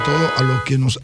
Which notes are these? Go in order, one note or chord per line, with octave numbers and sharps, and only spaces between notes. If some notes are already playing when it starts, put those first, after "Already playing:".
Already playing: A#2 A#3 D#4 G#4 B4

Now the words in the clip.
todo a los que nos